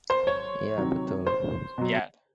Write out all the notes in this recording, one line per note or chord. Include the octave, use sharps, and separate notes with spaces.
C5
C#5
C3 D#3 F#3
C5
B2 F#3